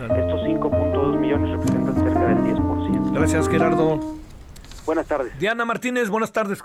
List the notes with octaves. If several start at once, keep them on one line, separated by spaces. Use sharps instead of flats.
F2 D#5
D3 A3
F2 D#5
G4
D3
A3
D#4
F2
C3 D#3 G3
F2 D#4
F4
C3 D#3 G3
D#4
F2 D4
C3 D#3 G3
F2 D#4
G4
C3 D#3 G3
F4
D#4